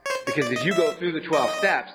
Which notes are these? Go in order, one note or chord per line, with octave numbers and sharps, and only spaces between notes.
C#5
C5
C#5
D5
D#5
E5
D#5